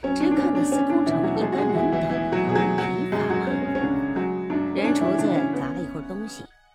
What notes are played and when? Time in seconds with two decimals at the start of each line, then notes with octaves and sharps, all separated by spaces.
0.03 F#3 C#4
0.20 D4
0.31 D4
0.37 E2 C#4
0.55 D4
0.72 E2 C#4
0.90 D4
1.06 B2 E3 E4
1.23 F#3 F#4
1.36 A4
1.40 F#3 G#3 G#4
1.52 F#4
1.58 G#3 G#4
1.69 F#4
1.75 E2 E3 E4
1.92 E3 E4
2.09 E3 B3 E4
2.32 F#3 F#4
2.44 B2 G#4
2.55 F#3 F#4
2.78 F#3 F#4
3.12 F#2 G#3 G#4
3.30 F#3 F#4
3.47 B3 C#4
3.62 C#4
3.75 C#4
3.81 C#3 D4
4.16 F#3 G#3 F#4
4.50 F#2 D4
4.77 C#4
4.84 F#2 D4
5.01 E3 E4
5.18 C#3 D4
5.35 C#4
5.53 B3